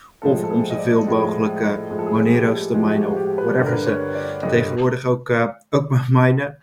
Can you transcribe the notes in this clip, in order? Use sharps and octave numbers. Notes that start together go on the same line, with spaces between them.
A2 F3 G#3 A4
A4
G#4
D#5
D5
A2 F3 G#3
A2 F3 G#3 G#4
A4
G#4
G4
A2 F3 G#3
G4
F#4
G4
B4
G2 D3 G3 B4
A#4
B4
C#5
D5
G2 D3 G3 D#5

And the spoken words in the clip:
Of om zoveel mogelijk Monero's te minen of whatever ze tegenwoordig ook, uh, ook minen.